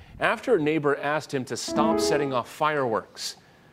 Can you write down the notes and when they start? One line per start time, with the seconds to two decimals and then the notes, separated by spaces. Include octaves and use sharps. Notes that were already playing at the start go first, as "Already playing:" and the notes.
1.68 E4
1.76 A3
1.83 E4
1.91 G#4